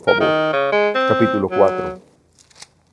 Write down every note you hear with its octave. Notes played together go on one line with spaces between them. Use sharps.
A#4
D#3
C#3
G#3
C4
F#3